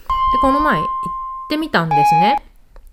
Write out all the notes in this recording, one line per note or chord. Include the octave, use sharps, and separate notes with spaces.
C6
G#5